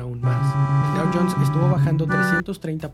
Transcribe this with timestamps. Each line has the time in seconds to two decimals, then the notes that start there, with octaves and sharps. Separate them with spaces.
0.23 B2 C#4 E4 G4
0.39 C#3
0.54 C#3
0.69 C#3
0.81 D3
0.93 F#3
1.05 F#3
1.15 F#3
1.37 C#3
1.47 D3
1.62 C#3
1.76 C#3
1.86 D3
2.09 F#3 D4 G4 B4 D5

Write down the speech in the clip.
aún más. El Dow Jones estuvo bajando 330